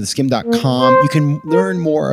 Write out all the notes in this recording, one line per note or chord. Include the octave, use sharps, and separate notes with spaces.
A#3
C5
A#4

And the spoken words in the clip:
theskimm.com. You can learn more